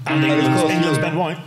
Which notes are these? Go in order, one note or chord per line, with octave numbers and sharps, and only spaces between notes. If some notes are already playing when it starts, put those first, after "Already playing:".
D#3